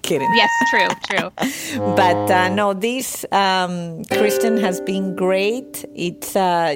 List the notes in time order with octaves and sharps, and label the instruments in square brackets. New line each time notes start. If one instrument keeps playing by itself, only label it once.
[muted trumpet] A#5
[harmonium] G#2
[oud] C4 D4 G4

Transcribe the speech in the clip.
kidding. yes true true But uh, no, this um, Kristen has been great. It's uh,